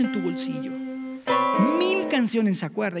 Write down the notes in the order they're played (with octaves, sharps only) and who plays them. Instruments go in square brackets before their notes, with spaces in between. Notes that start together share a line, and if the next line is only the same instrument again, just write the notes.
[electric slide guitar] C4
[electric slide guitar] B2 D5 [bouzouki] C4 B4 C#5
[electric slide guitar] A3 D#4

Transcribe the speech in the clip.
en tu bolsillo. Mil canciones, ¿se acuerda?